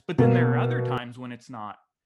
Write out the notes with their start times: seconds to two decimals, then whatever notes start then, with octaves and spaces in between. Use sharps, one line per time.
0.18 B2 A#3